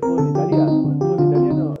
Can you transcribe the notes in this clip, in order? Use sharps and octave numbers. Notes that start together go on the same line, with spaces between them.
C4 A#4
D3 A4
F3 G4
D3 D#4
C4 D#4
D3
F3 G4
D3 F4
C4 F4
D3 D#4